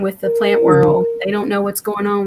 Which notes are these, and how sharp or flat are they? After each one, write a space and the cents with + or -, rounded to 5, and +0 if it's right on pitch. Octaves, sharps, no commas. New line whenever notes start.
A#4 -5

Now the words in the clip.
With the plant mm-hmm. world, they don't know what's going on.